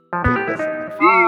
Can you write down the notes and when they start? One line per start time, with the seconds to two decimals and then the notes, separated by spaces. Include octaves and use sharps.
0.13 F3
0.24 B3
0.36 G4
0.48 E4
0.59 D#4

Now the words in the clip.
tem ligação com o filme.